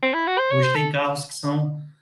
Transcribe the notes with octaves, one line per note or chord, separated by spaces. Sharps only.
C4
E4
F#4
C5
C#5
C5
A4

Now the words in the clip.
Hoje tem carros que são